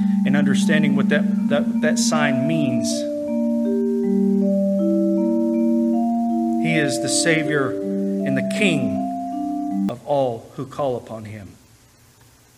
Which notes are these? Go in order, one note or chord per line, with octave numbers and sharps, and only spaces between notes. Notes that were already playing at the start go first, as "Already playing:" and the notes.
Already playing: G3 A3
G3
A3
A3
A#3
A#3
E5
D4
D5
A#3
G4
G3
D5
E4
A#3
A#3
F5
E4
D5
D4
G4
G3
E5
C4
F5
D4
G3